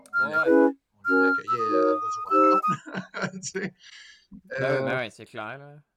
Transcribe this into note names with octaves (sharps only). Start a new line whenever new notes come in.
F6
F6
C#4 E4 G#4 B4
C#4 F#4 A#4 F6
E6
D#6
D#4 F#4 A#4 C#5
D#6
D#4 G4 C5 E6
D#6